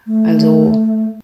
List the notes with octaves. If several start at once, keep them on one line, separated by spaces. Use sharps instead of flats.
A3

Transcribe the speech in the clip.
also